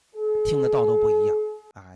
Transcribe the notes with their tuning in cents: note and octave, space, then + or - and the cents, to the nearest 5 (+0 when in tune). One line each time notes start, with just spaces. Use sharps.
G#4 +45